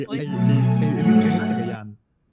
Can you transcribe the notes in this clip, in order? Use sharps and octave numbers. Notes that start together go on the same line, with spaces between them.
B2 F#3 A3 A5
G#5
G#2 F#3 A3 F#5